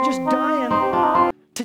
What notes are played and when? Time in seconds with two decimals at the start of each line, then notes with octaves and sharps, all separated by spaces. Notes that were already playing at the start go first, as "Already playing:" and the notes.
Already playing: C4
0.27 D#4
0.71 C4 D#4
0.82 G4
0.92 D4 F4
1.04 D#4
1.15 C4 F4